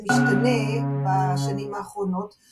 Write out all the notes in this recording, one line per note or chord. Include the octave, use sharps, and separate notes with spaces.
C#3 B3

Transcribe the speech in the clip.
משתנה בשנים האחרונות,